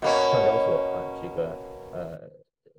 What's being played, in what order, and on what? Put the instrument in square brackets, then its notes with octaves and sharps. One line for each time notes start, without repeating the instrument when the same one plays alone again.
[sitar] B2 A#3 C#4